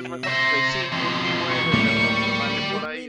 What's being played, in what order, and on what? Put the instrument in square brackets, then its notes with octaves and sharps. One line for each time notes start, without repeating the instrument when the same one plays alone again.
[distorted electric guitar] C5 E5 [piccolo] A#6
[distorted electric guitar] F2 B2 [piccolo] C6
[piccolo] C#6
[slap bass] D1 A2 A#3 [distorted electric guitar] G3